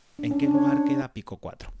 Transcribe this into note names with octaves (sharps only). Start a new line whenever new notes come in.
D4
C#4
D4
C#5